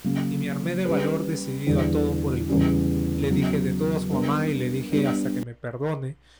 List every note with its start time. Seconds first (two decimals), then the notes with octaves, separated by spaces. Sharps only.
0.04 C#3 F#3 A#3
0.85 G3 C#4 G4 B4
1.67 E2 D3 G3
2.48 E2 C#3 G3 C#4
3.29 C#3 F#3 B3
4.11 G3 B3 D4 A#4
4.92 G3 B3 D4 G4